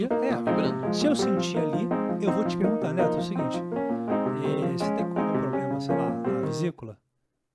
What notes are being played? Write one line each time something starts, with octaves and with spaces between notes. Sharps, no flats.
A#3 D#4
A#2
F3 G#3 C4 D#4
C3
F3 G#3
A#2
G3 C4
F3
A#3 D#4
F3
G#3 C4 D#4
F3
C4 D#4
F3
A#3 D#4
C3
F3 A#3 D#4
F3
C4 D#4
F3
A#3 C#4
A#2
G#3 C4 D#4
C3
D#3 G3 C4
F3
G#3 C#4
F3
G#3 C4 D#4
C3
G3 C#4
C#3
F3 A#3 C#4
A#2
G3 C4
D#3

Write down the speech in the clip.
sentir, é, Tá vibrando. se eu sentir ali, eu vou te perguntar, Neto, é o seguinte: é, você tem algum problema, sei lá, na vesícula?